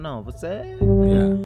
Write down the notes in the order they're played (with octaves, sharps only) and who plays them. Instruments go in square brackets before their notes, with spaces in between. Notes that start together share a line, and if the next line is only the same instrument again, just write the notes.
[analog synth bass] A1 [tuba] G3